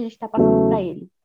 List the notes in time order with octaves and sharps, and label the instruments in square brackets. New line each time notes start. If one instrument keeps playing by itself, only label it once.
[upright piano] E2 C#3 F#3 A3